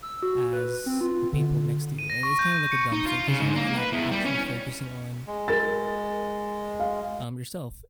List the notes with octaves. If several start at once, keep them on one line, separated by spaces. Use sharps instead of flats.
E6
F#4
B4
C4
F4
D3
D#7
A#6
C#6
G6
G6
C#7
D#4
F4
C#3
G#2
A#3
B4
E2
G3
C#4
G#3
A#4 A6
F5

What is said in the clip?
as the people next to you. And it's kind of like a dumb thing because you're not actually focusing on um, yourself.